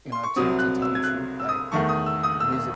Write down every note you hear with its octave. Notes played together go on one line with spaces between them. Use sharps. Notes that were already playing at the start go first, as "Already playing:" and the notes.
C6
C#6
C2 C3 F#3 C4 D#6
F#6
E6
G#6
F#6
E6
D#6
E2 D#3 A3 C#6
D#6
E6
D#6
E6
E6